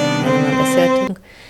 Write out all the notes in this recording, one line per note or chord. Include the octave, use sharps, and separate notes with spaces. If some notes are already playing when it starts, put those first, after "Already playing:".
Already playing: C3 D#3 G3 B3 D4 D5
C4 C5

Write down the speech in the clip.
erről már beszéltünk,